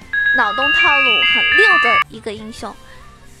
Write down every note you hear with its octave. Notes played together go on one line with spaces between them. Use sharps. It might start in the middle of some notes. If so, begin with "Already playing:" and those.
G#6
G#6
D#6
F7
D7
E7
F#7
C7
A6
D6
C#7